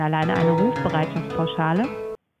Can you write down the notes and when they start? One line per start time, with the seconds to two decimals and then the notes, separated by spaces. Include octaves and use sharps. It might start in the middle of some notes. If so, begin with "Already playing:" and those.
0.22 B2
0.35 D#3 E3
0.58 D#3
0.76 C#3
0.89 E3
1.03 G#3
1.16 A3
1.30 B3
1.76 G#3
1.84 A3